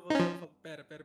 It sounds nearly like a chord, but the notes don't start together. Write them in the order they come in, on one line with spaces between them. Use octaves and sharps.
D#4 C#4 F3